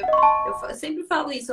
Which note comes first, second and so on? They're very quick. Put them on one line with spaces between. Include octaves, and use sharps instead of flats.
F#5 D#5 C#6 C6 A5